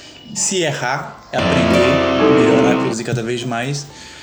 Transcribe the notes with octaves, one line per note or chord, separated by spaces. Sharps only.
F2 C4 E4 D5
F#4 D5
C3 G3 D#4 A4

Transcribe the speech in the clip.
Se errar, é aprender, melhorar e produzir cada vez mais.